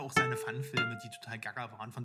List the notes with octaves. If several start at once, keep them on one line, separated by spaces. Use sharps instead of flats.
A4
F5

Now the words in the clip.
auch seine Fun-Filme, die total gaga waren. Von